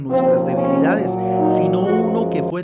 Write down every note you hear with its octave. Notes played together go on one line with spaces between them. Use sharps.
D#2 C#3 F3 C4
C#4
A#2 F#3
D#4
F#2 F3 G#3 F#4